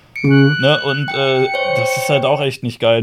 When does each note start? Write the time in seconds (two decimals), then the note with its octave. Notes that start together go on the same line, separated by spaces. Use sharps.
0.16 C#7 D7
0.30 F#6
1.08 G5 C#7
1.54 C5 C#5 G5